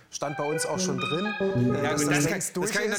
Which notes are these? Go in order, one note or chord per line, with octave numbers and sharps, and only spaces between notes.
G5
B4
F#3
D#6
G#5
G3
B2
G#4
D3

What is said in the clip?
stand bei uns auch schon drin. Äh, Ja, dass gut, das, kann, längst das durch kann ich ist.